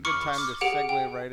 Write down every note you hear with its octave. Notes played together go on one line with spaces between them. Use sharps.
B5 C#6 D6 F6 C#7
D6 F6
G4 G#4 F#5 D7
G5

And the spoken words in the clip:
good notes. time to segue right